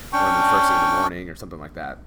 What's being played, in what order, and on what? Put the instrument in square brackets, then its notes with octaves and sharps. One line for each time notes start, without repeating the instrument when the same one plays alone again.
[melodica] C#4 D4 G5 C#6